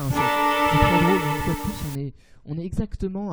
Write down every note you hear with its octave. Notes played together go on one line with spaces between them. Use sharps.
D4 A4 A#4 B5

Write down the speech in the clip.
Hein. C'est très drôle, mais une fois de plus, on est, on est exactement.